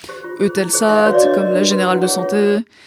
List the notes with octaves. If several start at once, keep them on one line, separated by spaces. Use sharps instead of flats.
G4 C5
F4
G#4 C5
E4
G#4 C5
D#4 E5
F5
F#4 B4 C#5
D5
D4 D#5
F#4 A#4
D4
F#4 B4
E4 F#5
G#4 C#5
F4
A4 C#5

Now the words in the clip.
Eutelsat, comme la Générale de Santé,